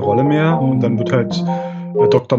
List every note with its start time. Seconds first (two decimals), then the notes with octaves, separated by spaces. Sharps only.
0.01 C#3 F4 A#4 F5 G#5
0.26 G#3
0.38 G3
0.50 A#3 C5 G5 A#5
0.74 G#3
0.98 F3 F4 A#4 D#5
1.14 G3
1.31 F3
1.47 C5 G5 A#5
1.95 G#4 C5 F5 A#5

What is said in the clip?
Rolle mehr. Mhm. Und dann wird halt Dr.